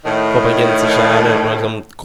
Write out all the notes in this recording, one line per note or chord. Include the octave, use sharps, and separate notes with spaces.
A2 D#3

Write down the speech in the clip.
få på en genser sjæl, liksom